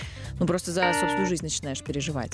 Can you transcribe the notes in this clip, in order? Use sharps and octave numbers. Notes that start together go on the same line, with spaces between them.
D4 A#4